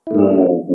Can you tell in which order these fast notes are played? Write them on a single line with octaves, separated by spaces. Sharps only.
E4 A3 A#3 D4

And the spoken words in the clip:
うん。